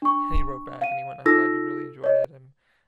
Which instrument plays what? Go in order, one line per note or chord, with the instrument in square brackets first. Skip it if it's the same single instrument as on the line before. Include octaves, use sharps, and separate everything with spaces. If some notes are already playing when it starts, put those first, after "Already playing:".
[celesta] D4 C#6
F5 D#7
D#4 F4 A4 E6 A#6
C#5 D#5